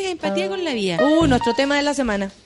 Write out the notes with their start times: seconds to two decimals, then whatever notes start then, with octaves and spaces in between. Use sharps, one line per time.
0.25 G3
0.99 D#5
1.21 A1
1.41 A#5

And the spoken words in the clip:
es empatía con la vida. Uh, nuestro tema de la semana.